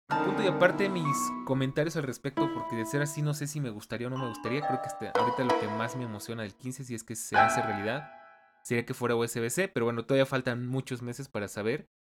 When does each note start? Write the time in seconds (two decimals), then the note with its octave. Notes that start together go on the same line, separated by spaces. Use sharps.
0.11 C2 D3 D#3 C#4 D#4 A5 F6
0.61 B1 E4
1.05 C#6
2.37 E4
4.16 D4 B5 C6
4.45 B4 D5 D6
4.61 D5 D#5 F5 G5 E6
5.15 B4 B5
5.49 A#3 E4 B4
7.34 E5 G5 G#5 F#6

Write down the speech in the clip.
punto y aparte mis comentarios al respecto, porque de ser así no sé si me gustaría o no me gustaría. Creo que este, ahorita lo que más me emociona del 15, si es que se hace realidad, sería que fuera USB-C, pero bueno, todavía faltan muchos meses para saber.